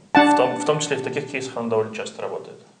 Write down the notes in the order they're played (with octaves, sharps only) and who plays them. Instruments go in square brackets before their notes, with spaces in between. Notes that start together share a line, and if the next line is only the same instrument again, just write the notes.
[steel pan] D4 F#5 A5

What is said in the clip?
в том, в том числе в таких кейсах он довольно часто работает.